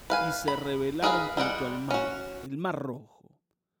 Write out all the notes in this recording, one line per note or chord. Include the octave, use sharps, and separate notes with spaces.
B4 F5 G#5
B5
D4 G#4 A#4 B4 F5
G3 G#3 D5 F#5
C#4 F#4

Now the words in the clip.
y se rebelaron junto al mar, el mar rojo.